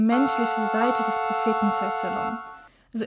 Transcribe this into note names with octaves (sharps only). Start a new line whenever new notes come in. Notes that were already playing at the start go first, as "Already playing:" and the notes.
A4 F5 F#5 C#6 E6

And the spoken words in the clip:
menschliche Seite des Propheten Sallam. Also